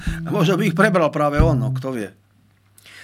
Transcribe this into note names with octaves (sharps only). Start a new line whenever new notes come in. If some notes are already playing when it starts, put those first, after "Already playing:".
E3
C3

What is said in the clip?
možno by ich prebral práve on, no, kto vie.